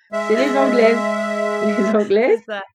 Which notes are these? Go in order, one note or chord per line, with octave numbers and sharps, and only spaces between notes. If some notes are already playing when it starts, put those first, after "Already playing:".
G#3 E5